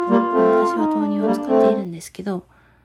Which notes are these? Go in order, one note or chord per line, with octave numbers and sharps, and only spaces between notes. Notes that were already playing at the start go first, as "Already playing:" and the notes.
Already playing: F4
G3 A#3
A3 C4
D#4
D4
A3
G3 A#3
A3 C4